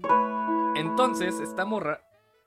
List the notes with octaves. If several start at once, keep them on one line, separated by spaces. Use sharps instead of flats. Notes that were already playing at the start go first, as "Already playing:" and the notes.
C#5
A3 B4
E4
A3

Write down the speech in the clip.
Entonces, esta morra,